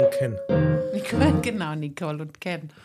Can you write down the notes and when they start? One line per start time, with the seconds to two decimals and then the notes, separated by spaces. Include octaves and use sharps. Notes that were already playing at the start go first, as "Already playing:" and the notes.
Already playing: C#5
0.49 F2 C3 D#3 A#3 C5
1.12 F2 D#3 A#3